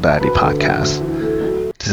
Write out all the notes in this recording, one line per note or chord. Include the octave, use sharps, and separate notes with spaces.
A5
D2 B4 B5
D3
D2 E5
D2
E3
A3
B1